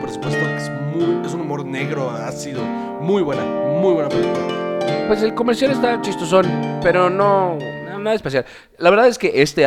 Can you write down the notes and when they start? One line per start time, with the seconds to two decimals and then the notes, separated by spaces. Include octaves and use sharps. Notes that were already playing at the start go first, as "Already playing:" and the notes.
Already playing: C3 D#3 A3 G5 A5
0.22 D3 A3 F5
0.33 D#5
0.44 F5
1.00 C3 F3 A#3
1.77 D3 A3 F5
2.55 C3 G3 A#3
3.33 D#3 G3 A#3 D5
4.10 C3 F3 A3 C5
4.23 D5
4.35 C5
4.49 D5
4.81 G5
4.87 D#3 A3 F5
5.66 C3 D#3 A#3
6.04 A5
6.43 D3 G3 A#3 G5
6.63 G5
6.82 A5
7.02 A#5
7.21 D3 A3 A5
7.60 A#5